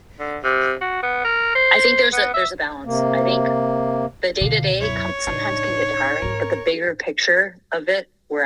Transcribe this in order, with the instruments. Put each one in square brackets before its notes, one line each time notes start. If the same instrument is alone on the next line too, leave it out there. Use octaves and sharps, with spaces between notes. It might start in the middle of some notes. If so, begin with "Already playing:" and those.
[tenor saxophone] D3
C3
F#4
B3
A#4
C5
B3
E5
[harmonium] C3 A#3
[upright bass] C#2 B2 [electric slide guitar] D3 F5
[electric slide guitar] F#2 E4 [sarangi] C#5
[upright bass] A2 C#3 [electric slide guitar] D4 D#4
[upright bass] G#2 C4 [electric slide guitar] A#4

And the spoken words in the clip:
I think there's a there's a balance. I think the day to day sometimes can get tiring, but the bigger picture of it, where